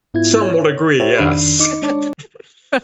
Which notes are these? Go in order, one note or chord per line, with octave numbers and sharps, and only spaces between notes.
G#2 B3 E4 F4 G#6
C#5
G4 A#4 C5 C#5 E5 F#5
F2 D#3 D4 B5 C7
D#4 D#5 D6 C#7
G#3 D4 C#5 A5 D6